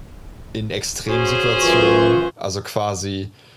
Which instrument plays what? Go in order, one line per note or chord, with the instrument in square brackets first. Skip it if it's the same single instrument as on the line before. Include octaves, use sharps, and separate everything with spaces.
[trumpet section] C#4 G#4 C5 [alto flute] F#4
[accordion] F#2 E3 C#6 [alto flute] F4